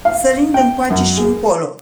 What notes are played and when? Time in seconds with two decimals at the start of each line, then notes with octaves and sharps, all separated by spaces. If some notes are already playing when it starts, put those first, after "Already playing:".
0.05 F5
0.54 G5
0.90 F#2
1.17 G#4